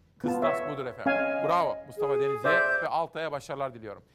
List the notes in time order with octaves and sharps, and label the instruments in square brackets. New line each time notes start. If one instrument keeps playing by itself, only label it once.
[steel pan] B3 F4 A5
C#5 E5
[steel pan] C#4 F5 G#5 [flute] D#5
[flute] G#4
[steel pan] C5 D5 E5 [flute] G6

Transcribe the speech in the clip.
kıstas budur efendim. Bravo Mustafa Denizli'ye ve Altay'a başarılar diliyorum.